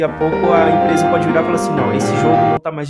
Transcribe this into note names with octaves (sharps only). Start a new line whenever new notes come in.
D#2
A#4
G3 A#4
G4
G#2 F4
G4
C4
F4
G#2
A#3
G3
G#2
A#2 G4
F4
A#3
G4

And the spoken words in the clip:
a pouco a empresa pode virar e falar assim: não, esse jogo não está mais